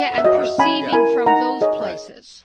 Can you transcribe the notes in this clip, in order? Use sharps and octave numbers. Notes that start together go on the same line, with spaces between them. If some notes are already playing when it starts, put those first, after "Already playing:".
Already playing: F#5
E5
F#4 C#5 D#5
C#4 G#5 B5
E4 A#4 G#5 B5
D#4 F#5 A#5
G#4 C#5 D#5